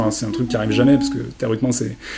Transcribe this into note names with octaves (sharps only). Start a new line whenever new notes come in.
D#4
E4
B3
C#4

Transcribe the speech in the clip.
hein, c'est un truc qui arrive jamais parce que théoriquement c'est